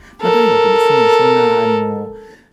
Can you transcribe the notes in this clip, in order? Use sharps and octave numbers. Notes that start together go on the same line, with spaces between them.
A4 A#4